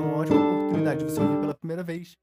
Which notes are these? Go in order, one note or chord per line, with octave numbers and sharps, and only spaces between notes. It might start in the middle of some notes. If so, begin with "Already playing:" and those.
Already playing: D#3
G3 D4 A4
D#3
G3 D4 A4